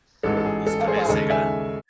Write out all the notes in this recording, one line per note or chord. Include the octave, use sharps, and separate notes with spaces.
A1 G#2 E3 G#3 A4
A4
G#4
A4
G#4 C5
G#4
D#2 C#3 G#3 A4
E5 G#5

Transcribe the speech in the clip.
Isso também ah, é ser grande.